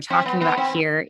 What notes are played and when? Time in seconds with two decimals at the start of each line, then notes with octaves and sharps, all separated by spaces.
0.10 C4
0.26 B3
0.41 B3
0.57 C4